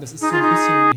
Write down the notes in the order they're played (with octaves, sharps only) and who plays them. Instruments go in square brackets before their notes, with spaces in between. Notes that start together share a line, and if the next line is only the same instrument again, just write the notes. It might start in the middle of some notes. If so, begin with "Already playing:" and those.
[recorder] D#4 [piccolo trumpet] G#4
[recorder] F4
D#4